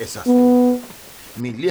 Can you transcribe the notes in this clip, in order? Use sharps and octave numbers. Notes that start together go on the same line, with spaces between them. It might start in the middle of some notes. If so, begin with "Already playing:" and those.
B3